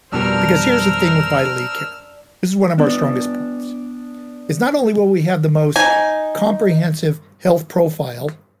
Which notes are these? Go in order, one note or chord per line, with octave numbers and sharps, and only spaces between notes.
F2 B2 G3 D4 A#4 C5 E6 F6
B3 D4
D#4 G#5